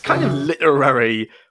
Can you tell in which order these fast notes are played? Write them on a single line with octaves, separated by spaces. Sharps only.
C#3 F#2 E3